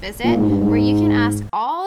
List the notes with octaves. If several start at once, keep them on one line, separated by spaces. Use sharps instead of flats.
A#2
G#2
G2
G#2